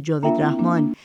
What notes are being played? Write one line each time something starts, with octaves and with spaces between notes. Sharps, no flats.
A#3 D4 F4 A#4 E5 G5 A#5
C4 E4
A#3 D4
A#3 D4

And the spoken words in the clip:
جاوید رحمان